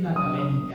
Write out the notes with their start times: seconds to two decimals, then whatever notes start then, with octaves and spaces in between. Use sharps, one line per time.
0.16 F#3 A3 D4 D#6
0.39 D#6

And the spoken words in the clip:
una cabeza